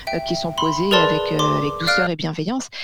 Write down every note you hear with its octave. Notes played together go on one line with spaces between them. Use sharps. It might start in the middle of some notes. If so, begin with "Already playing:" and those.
E5 G5
B5 C6
G#4 A#4 B4 D5 A5 C6
C6 D6
D5 F5 F6 F#6 D7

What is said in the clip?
qui sont posées avec euh, avec douceur et bienveillance.